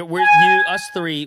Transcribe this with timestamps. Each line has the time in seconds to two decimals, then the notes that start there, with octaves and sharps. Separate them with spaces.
0.18 G#5